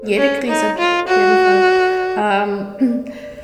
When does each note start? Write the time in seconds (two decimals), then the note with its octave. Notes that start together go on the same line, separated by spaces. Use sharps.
0.17 C#4
0.48 D#4
0.78 F4
1.07 F#4